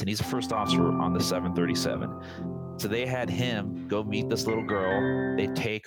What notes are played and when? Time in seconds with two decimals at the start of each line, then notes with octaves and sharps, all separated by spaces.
0.23 F2 G5
0.52 D6
0.65 C3 F3 C4 F4
0.80 D6
1.09 F2
1.51 C3 F3 C4 F4
1.93 F2 D#6
2.35 C3 F3 C4 F4
2.79 F2
3.21 C3 F3 C4 F4
3.63 F2
4.06 C3 G3 C4
4.49 F2 C7
4.70 A#6
4.83 G6
4.91 C3 G3 C4 A6